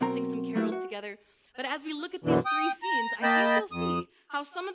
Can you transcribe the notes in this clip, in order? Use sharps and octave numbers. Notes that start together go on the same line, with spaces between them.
B2 F#3 C4 A#4 A#5
F#3 A3 A#3 E4 G4 B4
F#4
F#2 B2 D3 E3
G5 D#6
A#5
A#3 D#5 G5 A5 B5 G6
F2 D#6